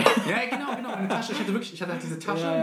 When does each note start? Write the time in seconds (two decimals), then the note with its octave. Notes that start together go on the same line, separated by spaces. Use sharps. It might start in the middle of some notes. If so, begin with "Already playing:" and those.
0.06 C#5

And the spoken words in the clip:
Ja, genau, genau. Eine Tasche. Ich hatte wirklich, ich hatte halt diese Tasche.